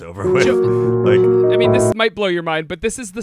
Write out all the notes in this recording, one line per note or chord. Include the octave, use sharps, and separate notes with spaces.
F#3
A#3
A#2
A#2
F#3
A#3
D#4
A2